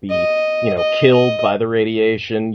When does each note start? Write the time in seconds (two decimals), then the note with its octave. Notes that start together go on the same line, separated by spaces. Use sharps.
0.10 D#5
0.78 D#5
1.12 D#5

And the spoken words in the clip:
be, you know, killed by the radiation.